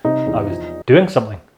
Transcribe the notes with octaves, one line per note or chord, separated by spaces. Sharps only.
C3 D#4
E2
F3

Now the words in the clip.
I was doing something.